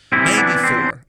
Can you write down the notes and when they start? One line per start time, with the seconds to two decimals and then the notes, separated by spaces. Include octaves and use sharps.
0.12 C2 C3 E3 G3 C4 E4
0.38 B3 D4
0.64 C4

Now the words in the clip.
maybe four.